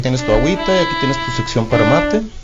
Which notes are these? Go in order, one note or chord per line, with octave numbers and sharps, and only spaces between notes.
D4
E4
D4